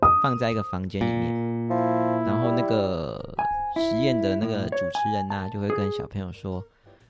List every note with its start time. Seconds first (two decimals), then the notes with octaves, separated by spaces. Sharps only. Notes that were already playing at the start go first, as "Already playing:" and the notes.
0.03 D#6
1.01 A#2
1.70 F3 E4
2.43 G3
3.39 G#5
3.76 E4
4.42 A2
4.72 C#5
4.95 G#5
5.30 A5
5.70 G#4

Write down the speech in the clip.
放在一个房间里面，然后那个实验的那个主持人呢、就会跟小朋友说